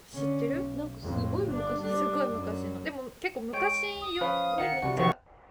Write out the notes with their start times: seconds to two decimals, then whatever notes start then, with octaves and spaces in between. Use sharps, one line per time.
0.14 D3 C#4
0.53 B1
1.03 F2 A2
1.47 G1 D4
1.81 G3 D4
2.34 F#2
3.53 G#3 C#5 G5 D7
4.02 D#6
4.21 F3 C#4 B4 F5
4.58 D#3 D#4 F#5 C#7
4.82 C2 F#4
4.97 B1 D#3 F3 B3 C#6